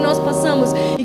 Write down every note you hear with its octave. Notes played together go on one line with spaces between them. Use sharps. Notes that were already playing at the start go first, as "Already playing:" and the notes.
Already playing: D#2 D#3 F#3 C#5
C#5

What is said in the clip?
nós passamos e